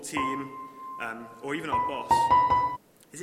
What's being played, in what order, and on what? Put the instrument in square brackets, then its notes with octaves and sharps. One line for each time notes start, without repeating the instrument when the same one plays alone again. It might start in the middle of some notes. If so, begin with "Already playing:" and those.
[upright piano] C6
B5
A#5
B5
B5